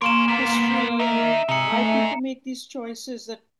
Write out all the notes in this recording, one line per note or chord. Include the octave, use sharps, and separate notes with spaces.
A#3 G#4 C#5 C6 D7 E7
G#2 B3
D#4 A#4 E5
C3 D#4 G#4 A#5 C#7
A3